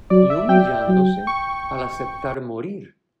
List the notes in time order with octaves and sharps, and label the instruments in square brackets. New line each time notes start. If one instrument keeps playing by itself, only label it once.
[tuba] F#3 [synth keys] D5
[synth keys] E5
[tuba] F#3 [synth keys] G5
[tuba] F#3
[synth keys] C#6